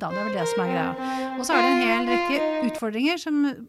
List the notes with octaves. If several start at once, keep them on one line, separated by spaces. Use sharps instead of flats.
C5
A#4
C4
C4
F4
F4
D#4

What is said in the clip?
Da. Det er vel det som er greia. Og så er det en hel rekke utfordringer som